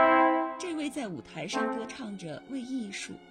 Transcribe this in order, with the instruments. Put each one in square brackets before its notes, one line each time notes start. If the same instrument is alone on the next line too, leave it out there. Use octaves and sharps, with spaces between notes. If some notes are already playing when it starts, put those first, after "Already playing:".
Already playing: [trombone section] C4 E4
A3 C4